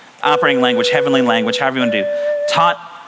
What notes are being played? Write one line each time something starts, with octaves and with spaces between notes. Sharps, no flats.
B4
D5